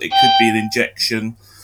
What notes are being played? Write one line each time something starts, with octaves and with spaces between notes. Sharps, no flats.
G5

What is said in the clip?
It could be an injection.